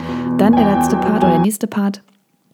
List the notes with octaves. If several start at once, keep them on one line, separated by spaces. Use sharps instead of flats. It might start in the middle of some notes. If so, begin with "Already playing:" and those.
Already playing: E2
B2
B2
E2
G#5
E2 G5
E2
F#3
F#3
F#3 G#5